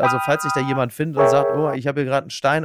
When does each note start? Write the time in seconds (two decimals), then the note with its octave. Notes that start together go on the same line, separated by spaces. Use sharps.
0.03 G5 B5 D#6 F6
1.17 G#4 A#4 C#5 E5 G5